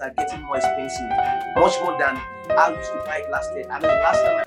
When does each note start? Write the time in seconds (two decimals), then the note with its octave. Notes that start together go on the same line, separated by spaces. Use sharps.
0.18 F#5
0.54 E5
0.64 F#5
1.11 G5
1.18 F#5
1.27 G5
1.56 C5
2.50 D#5
3.84 D#5
3.89 E5
4.13 D#5
4.24 E5